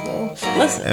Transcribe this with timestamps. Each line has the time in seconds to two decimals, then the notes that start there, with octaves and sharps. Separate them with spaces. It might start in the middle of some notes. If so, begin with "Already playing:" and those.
Already playing: D#3 A#3 E4
0.42 G#2 F#3 A#3 A#5
0.56 B5